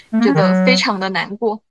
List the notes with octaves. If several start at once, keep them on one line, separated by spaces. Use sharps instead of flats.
A3
A#3
C#4
D#3
F#3